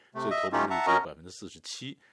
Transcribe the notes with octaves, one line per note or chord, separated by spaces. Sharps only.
C3 A3
D#5 E5
F#3 A3 C#4 D#4 F4 G4
E5 F#5 A5 A#5
C#4 F#4 A#4 D#5 A#5